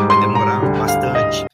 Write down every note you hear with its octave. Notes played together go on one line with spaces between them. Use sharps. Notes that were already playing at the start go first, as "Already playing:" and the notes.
Already playing: G#2 G3 D6
C6
A#5
D2 D3 G3
F5
D#5